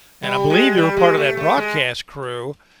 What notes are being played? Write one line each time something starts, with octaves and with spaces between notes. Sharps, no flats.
G3
G#3
G3
G#3
A3
A3
G#3